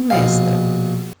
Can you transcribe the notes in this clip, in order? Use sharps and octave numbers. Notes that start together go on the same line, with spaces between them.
A#1 B2 F5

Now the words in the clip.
mestra.